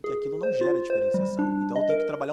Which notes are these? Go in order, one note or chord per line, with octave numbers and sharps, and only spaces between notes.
G#4
C5
F4
C5
G3
D4
D#5
A#4